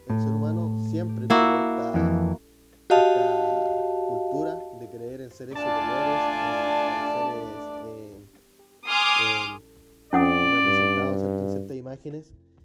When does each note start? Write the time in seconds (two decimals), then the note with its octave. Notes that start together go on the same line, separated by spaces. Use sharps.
0.10 A2
1.30 A#3 E4 F#4
1.94 F2 E3
2.90 F#4 G4 D#5 F5 A5
5.55 A3 D4 F4 D5 F5 G#5 A5
8.86 G#5 C6 D6 D#6 F6
10.13 F2 C#4 D5 F#5 D#6
10.64 G2